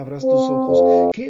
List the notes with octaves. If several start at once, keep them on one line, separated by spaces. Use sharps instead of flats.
C4
F2